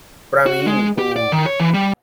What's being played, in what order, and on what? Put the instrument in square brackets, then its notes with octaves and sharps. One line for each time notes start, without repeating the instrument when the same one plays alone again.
[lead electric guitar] F#4
G#3
G4
D5
D#3
C#5
E3
G3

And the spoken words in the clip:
Para mim, o